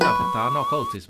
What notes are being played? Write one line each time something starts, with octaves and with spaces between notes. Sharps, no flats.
B4 C#6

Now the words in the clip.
lietām. tā, bet tā nav kolekcijas